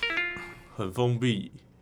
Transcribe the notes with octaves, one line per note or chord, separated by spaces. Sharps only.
A#4
E4
F4